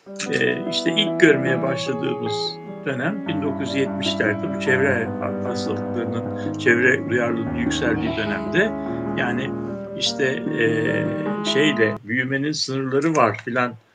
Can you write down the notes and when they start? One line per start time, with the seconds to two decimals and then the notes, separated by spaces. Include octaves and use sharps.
0.06 G3
0.26 B3
0.46 E4
0.66 E4
0.86 E3
1.06 E4
1.26 G3
1.46 E3
1.66 C#5
1.86 G#4
2.06 G#4
2.26 G#4
2.46 G#4
2.66 G3
2.86 C#5
3.06 C#4
3.26 G2
3.46 E4
3.66 G3
3.86 G2
4.06 E4
4.26 E4
4.46 G3
4.66 G2
4.86 G#2
5.06 B3
5.26 G3
5.46 B3
5.66 G#2
5.86 B3
6.06 G#2
6.25 G#2
6.46 D#3
6.66 C#4
6.85 C#4
7.06 D#3
7.26 C#4
7.46 D#2
7.66 D#3
7.86 D#3
8.07 E4
8.26 G#3
8.46 E4
8.66 C#4
8.86 A#2
9.06 G#3
9.26 G#3
9.46 A#2
9.66 G3
9.87 G3
10.06 A#3
10.26 A#3
10.46 D#3
10.66 D#3
10.86 G3
11.06 D#3
11.26 G#3
11.46 E4
11.66 G#3